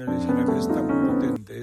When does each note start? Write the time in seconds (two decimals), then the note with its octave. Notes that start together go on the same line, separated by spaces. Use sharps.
0.07 F2 C4 D4
0.29 B3 C#4
0.48 G3 A3 B3
0.69 D#4 F4
0.89 D3 C#4 D#4
1.02 C4
1.09 B3 C#4